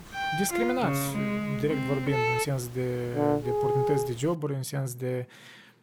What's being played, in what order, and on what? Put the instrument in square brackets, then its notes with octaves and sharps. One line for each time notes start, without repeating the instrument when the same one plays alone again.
[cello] G5
F4
C#3
G#3
C4
A4
[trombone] D3
G#4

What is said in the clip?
discriminați, direct vorbind, în sens de, de oportunități de joburi, în sens de...